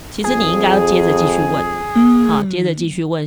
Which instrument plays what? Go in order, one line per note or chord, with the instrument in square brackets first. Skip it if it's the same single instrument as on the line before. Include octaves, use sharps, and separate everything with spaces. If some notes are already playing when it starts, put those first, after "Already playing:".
[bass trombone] F2 [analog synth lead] G#4